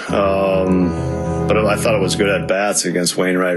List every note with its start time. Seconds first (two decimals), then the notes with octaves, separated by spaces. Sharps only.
0.08 E2
0.23 E2
0.37 E2
0.52 E2
0.67 E2
0.81 E2
0.96 C3
1.11 G#3
1.25 E2
1.40 G#3
1.55 G#3
1.69 E2
1.83 B2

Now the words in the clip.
Um, but I thought it was good at bats against Wainwright.